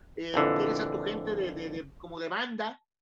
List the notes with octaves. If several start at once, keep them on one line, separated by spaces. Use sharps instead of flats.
A#1 F2 D3 E3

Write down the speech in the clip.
Eh, tienes a tu gente de, de, como de banda,